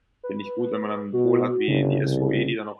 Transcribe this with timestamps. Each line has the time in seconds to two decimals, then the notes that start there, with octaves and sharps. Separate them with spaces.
0.23 B4
1.13 B2 F#4
1.68 G1 C#3
2.06 C2